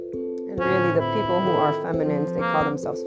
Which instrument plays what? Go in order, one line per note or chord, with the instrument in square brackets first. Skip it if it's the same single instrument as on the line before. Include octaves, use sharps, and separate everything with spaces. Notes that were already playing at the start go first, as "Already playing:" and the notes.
[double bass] A2 D3 [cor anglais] C#4
[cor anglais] E4
[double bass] D#3
F3
[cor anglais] A#3